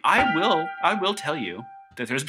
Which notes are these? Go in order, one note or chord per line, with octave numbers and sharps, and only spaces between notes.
G5 F6 B6